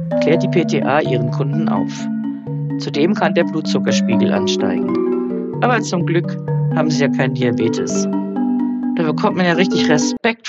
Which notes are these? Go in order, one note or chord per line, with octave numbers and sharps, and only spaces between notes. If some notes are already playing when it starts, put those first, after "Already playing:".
Already playing: E3
B3 D5
D3 E5
A3
D4
D3 E5
D3
A3
C#4
A3
C#4
D3
C#4
A3
G3
D4
G3
G3 C#5
G3 D4
D4 F#4
B3 G4
G4
F#3
E4
F#4
B3
G4
F#3 A4
D3
D4
D3
F#3
D3
B3
B3
D3
B3 B4
A4
D4
G4
G3
G4
D4
B3
D4
B3
E3
D4
B3 G4
A4
B3
B4
D4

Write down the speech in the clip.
klärt die PTA ihren Kunden auf. Zudem kann der Blutzuckerspiegel ansteigen. Aber zum Glück haben sie ja keinen Diabetes. Da bekommt man ja richtig Respekt